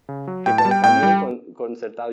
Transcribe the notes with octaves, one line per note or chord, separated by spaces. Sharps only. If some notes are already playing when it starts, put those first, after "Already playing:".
C#3
F#3
A2 G5
A5
G3
G5
A2 G5
G3